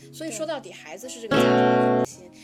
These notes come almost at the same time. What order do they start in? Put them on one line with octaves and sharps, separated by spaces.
C#4 A3 B2